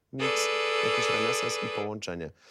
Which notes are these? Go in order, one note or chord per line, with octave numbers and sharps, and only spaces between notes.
G#4 A4 B4 D5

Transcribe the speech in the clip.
Miks jakiś renesans i połączenie.